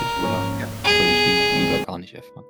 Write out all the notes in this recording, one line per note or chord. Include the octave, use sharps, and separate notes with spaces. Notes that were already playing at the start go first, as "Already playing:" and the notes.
Already playing: A#4
G#2 F3 A#3 C#4
E2 B2 G3 B3 G#4
F#2 D#3 G#3 C4